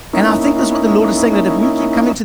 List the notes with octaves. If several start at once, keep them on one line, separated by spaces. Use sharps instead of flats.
A#3 C#4 D#4 E4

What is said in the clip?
And I think that's what the Lord is saying that if we keep coming to